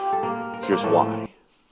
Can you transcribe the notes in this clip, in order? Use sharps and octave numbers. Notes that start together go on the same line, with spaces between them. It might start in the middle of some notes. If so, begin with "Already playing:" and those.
Already playing: F4 G4
A4
A#3 A#4
A#4
C5
A#3 A#4
A2 F3 A3 A#3 A4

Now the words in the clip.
Here's why